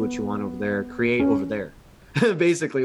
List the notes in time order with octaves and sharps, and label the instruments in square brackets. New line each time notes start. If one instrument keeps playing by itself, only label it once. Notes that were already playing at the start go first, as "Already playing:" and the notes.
Already playing: [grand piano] B3
C#4